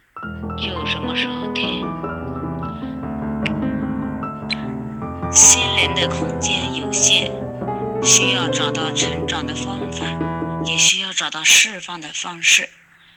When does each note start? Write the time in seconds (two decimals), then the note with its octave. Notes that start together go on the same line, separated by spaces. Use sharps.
0.16 E6
0.23 E1 F6
0.43 E1
0.50 E6
0.62 E1
0.76 C6
0.82 E1
1.03 B3
1.23 B3
1.42 G#3
1.63 B1
1.83 E3 D6
2.03 E2 E6
2.09 F6
2.22 C3
2.36 E6
2.43 E3
2.63 D2 E6
2.82 C4
3.03 D2
3.22 D2
3.42 G#1
3.62 C4
3.82 C4
4.02 C4
4.22 D2 E6
4.42 D2
4.63 C3
4.82 C3
5.02 F2 D6
5.22 F2 D6
5.36 A5
5.42 F2 B5
5.61 C3 B5
5.82 E2 B5
6.01 E2 C5
6.21 E2 B4
6.42 B3 G#5
6.61 C3 A5
6.82 G#3 G#5
6.96 D5
7.01 C3 E5
7.22 C2 C5
7.41 B2 D5
7.61 C2
7.68 G#4
7.81 A3
7.95 A4
8.02 B2
8.22 C4 B4
8.42 D3
8.48 C5
8.61 A3
8.75 A4
8.81 D3
9.01 E2 B4
9.22 E2
9.42 B2
9.61 B3
9.81 E2
10.02 E3
10.21 E3
10.42 E3
10.61 E3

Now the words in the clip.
就什么时候听。心灵的空间有限，需要找到成长的方法，也需要找到释放的方式。